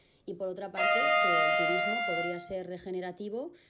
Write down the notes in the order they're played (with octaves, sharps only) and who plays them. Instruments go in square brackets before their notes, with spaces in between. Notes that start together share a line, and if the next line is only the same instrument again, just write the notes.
[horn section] D#5 [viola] F5